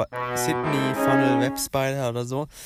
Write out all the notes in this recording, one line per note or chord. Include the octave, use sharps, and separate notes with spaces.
B2
C3 D#3 G#3 A3 C4 E4
C#4 D#4 G#4